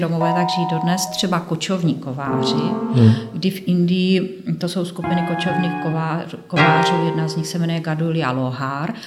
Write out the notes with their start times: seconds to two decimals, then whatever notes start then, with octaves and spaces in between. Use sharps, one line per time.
0.21 D#5 F#5 A#5 B5
2.27 C3 A3 A#3
5.04 E3 E4 F4 G#5
5.46 D3 F#4
6.56 G4 A#4 C5 E5 G5 G#5